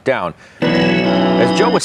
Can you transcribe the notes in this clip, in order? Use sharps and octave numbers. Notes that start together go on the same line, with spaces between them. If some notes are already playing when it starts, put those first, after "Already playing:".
B1 E3 F#3 B3 D4 E4
F#2 E3 D#4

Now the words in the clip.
down. As Joe was